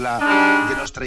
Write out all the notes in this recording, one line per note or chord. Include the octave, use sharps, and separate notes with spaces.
G3 G#3 D4 D#4